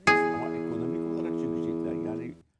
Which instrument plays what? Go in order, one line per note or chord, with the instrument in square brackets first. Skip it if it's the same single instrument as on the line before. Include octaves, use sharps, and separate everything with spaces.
[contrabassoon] E2 [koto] G#4